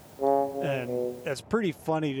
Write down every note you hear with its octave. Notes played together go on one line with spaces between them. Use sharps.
C#3
C#3
B2